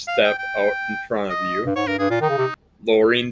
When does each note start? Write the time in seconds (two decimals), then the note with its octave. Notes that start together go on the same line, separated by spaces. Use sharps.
0.08 F5
0.24 G5
0.39 G5
1.30 D#5
1.66 G2
1.76 G#2 C#5
1.87 G2 A#4
1.99 G2 G#4
2.10 A#2 F4
2.21 D#3 D#4
2.29 C#3
2.38 C3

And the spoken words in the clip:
step out in front of you. Lowering